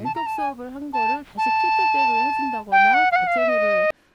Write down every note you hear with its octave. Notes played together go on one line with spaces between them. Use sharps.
A5
A#5
A5
G#5
A5
A5
G5
F#5
F5
F#5
F5
E5
D#5